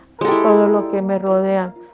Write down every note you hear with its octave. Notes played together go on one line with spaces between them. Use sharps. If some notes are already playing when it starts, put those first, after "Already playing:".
G#3 E4 G4 A4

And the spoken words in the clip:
a todo lo que me rodea.